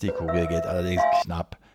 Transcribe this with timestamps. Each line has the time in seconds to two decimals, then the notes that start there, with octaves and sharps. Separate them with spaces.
0.08 B4
0.28 E5 E6
0.97 E5 F5 G#5 C6